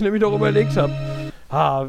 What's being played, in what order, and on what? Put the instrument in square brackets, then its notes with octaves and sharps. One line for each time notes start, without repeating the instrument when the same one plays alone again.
[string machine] C#3 D#4 D#5 E6